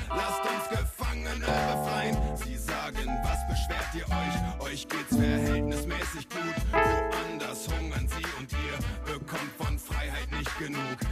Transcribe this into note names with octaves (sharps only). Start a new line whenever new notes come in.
G4 E5 B5 D6 F6
D2
F1
F5 G5 G#5
A1
F3 F#5 G#5
G#1 D3 A#3 B3
E4 G#4 A4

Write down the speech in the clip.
Lasst uns Gefangene befreien. Sie sagen, was beschwert ihr euch? Euch geht's verhältnismäßig gut. Woanders hungern sie und ihr bekommt von Freiheit nicht genug.